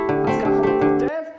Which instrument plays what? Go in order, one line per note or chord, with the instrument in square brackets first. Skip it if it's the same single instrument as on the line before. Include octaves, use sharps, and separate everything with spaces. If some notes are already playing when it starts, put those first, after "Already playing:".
Already playing: [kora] A3 E4 [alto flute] G4
[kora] D3
A3 C4
[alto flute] A4
[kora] D3 [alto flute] G4
[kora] A3 C4
D3